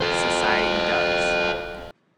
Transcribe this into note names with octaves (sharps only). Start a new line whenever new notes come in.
A4 C5